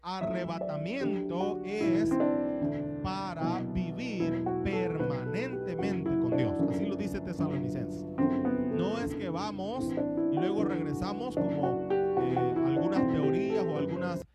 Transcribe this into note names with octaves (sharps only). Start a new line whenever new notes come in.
A1 A2 F#3 E5
D5
D2 D3 F#3 G4
F#4
B1 A2 E3 E4
C4
D4
E1 D2 D3
C2 B2 F#3
E1 E2 B2 F#3 E4
F#4
A4
B1 B2 F#3 B4
A4
G4
F#1 F#2 F#3 F#4
E4
D4
G1 F#2 D3 F#3
G1 G2 F#3
G1 F#2 D3 F#3 C4
B3
A3
F#1 F#2 D3
A1 G2 E3 C4
D4
E4
F#4
E2 D3 F#3
F#1 F#2 F#3 D4
F#4
G4
E2 C3 E3 F#4
F#4
E4
D4
B1 A2 E3 C4
G4
A4
G1 F#2 F#3 B4
C5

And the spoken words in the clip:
arrebatamiento es para vivir permanentemente con Dios. Así lo dice Tesalonicenses. No es que vamos y luego regresamos como eh, algunas teorías o algunas